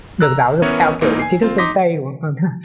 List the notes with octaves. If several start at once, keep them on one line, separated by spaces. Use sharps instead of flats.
A#5 E6 F#6
E3 B3 C#4 A#4 C#5 E5
G#2 E3 A#3 D#4
G#5 C7
C4 F4
D#4 C6 D6 D#6 A#6 B6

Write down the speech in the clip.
được giáo dục theo kiểu tri thức phương tây đúng không?